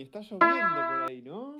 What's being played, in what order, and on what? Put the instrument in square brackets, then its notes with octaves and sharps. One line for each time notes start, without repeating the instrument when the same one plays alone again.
[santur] E4